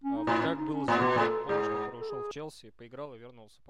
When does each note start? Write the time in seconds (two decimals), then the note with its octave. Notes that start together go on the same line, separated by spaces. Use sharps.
0.04 C#4
0.16 D#4
0.27 A2 E4
0.42 C#4
0.58 D#4
0.73 C#4
0.88 A2 B3
1.02 B2
1.16 A2 A4
1.48 G#2 G#4
2.00 A4
2.09 G#4